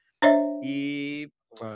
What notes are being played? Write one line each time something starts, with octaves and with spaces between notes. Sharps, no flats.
D4 C5 C#5 D#5 E5